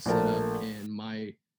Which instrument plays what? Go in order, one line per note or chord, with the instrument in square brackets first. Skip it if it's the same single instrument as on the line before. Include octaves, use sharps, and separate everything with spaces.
[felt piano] A#1 A3 A#4 A5